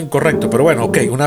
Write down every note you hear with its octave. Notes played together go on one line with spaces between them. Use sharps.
A3
G#3
G3 A3
G3
F#3 G#3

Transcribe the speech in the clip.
incorrecto? Pero bueno, ok, una